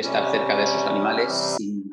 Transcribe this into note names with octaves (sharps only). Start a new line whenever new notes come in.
C3 G3 C#4
C3 E3 G3 C4